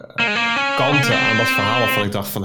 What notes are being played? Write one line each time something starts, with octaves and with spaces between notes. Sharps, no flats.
A#3
G#3
A#3
C#4
C4
C#4
A#3
C4